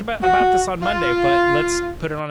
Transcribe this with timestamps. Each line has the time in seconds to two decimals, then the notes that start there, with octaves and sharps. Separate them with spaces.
0.22 F#4
0.83 F4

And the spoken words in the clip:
about about this on Monday, but let's put it on